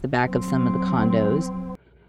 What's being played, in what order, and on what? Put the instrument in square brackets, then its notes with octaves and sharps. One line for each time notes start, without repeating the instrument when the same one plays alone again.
[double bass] F#3 C4